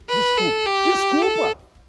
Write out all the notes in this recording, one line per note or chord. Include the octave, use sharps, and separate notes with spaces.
B4
A4
G4
A4